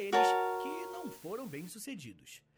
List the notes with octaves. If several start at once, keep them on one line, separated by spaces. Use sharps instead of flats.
F#4 A#4 C#5 A5